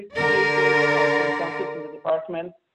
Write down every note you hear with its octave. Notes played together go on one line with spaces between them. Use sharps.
D3 A#4 D5